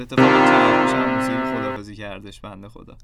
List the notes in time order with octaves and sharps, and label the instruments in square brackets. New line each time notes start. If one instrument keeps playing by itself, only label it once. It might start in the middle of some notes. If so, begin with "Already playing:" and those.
[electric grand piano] C3 [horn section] D#3 G3 D4 F4